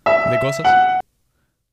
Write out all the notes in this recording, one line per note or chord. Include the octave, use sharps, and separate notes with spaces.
E5
F#5